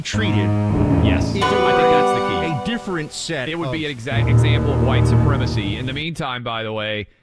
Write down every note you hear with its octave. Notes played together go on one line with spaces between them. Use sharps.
G#2
D#1 A1 D3
E2 A2 E3 C#4
G3 B3 B4 D5 F#5
A1 D#2 A#2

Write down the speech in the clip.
treated Yes. if it were I think a, that's the key. a different set? It would be an exa- example of white supremacy. In the meantime, by the way,